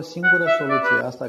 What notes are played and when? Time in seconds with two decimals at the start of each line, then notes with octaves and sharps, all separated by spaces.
0.23 F#5
0.46 E5
0.70 D5
0.84 B4